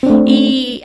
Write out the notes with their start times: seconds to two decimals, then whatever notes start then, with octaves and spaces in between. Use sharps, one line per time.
0.03 C4
0.06 D4
0.10 A3